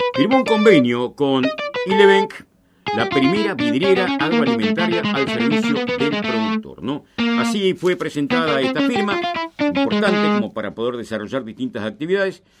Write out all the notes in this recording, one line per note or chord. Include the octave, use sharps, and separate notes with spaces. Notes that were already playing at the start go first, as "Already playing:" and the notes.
B4
C5
C5
D5
D#5
D5
B4
A4
G#4
G4
F4
F4
E4
D4
C#4
B3
C#4
D#4
A#3
A#3
A3
A3
A3
G#3
G#3
A3
A#3
A3
A#3
B3
B3
A#3
G#3
A3
A#3
B3
A#3
C4
C#4
G4
F4
F4
E4
D4
C#4
G#3
G#3